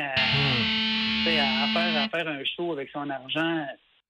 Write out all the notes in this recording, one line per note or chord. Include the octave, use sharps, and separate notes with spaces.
A3 F5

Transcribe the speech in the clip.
à, hmm. à, faire à faire un show avec son argent,